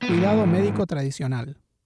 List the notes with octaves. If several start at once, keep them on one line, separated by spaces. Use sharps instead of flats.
B3
G#2 E3 A3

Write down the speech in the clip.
cuidado médico tradicional.